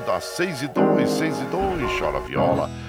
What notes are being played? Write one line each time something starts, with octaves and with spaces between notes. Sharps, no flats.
D#3 E3 G3 G#3 C4 D4
F#4 C6
F#1 C#2 C#4 F5 C#6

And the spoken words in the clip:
das 6 e 2, 6 e 2. Chora viola,